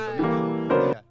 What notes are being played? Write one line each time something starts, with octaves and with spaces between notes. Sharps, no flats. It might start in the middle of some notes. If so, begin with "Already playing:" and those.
Already playing: A4
E3 G3 A#3
C#3 F#3 B3 D4 A#4 C5